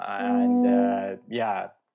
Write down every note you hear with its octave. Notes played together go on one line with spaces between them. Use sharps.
B3